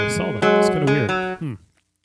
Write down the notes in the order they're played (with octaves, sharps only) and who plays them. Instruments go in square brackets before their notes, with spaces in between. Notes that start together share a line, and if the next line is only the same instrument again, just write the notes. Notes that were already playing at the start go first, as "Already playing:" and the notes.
Already playing: [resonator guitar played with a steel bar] G#3
[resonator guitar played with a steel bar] F#3 [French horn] G#3
[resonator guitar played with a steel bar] G#3
F#3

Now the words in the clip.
I saw that. It's kind of weird. Hmm.